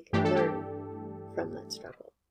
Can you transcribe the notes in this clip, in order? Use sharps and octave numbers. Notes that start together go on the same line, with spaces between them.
G2 E3 A3 D4 G4
A4
G4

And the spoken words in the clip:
can learn from that struggle,